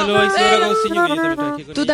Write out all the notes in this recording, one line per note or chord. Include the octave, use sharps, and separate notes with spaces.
G4
A4
A4
E4
F4
D4
E4
D4